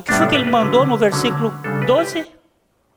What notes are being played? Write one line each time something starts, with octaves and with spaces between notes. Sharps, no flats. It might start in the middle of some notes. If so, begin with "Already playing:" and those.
A2 G3 B3 D4
A4
B4
B4
D3 F#3 C#4
D3 F#3 C#4
C#3 G3 D4 A4
B4
G4